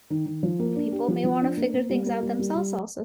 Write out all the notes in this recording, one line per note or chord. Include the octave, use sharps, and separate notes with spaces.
D#3
D#3
F3
A#3
D4
G4
F3
F3
D4
A#3
A#3
G3
A#3
G3
G3
G3